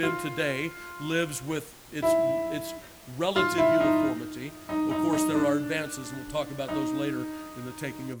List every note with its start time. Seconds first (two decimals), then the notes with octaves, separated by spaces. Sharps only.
0.03 F4
2.02 E4
3.36 F4
3.58 E4
3.81 D#4
4.69 D#4
4.91 D#4
5.13 D#4
5.35 D4
6.68 D#4